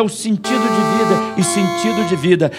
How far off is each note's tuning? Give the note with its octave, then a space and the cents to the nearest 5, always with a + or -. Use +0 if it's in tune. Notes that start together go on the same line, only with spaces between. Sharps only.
A3 +0 G4 +0
F4 -25 C#6 +0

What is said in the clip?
o sentido de vida e sentido de vida,